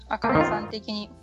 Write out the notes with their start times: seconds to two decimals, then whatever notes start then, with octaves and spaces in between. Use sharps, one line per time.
0.24 A#3
0.29 C4
0.35 D#3
0.41 F4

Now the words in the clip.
あかねさん的に。